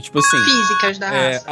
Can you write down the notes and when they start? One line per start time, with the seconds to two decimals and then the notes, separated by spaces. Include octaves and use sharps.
0.17 C#6
0.24 G#6
0.30 F#6
0.37 G#6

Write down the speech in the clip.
Tipo assim. Físicas da é, raça.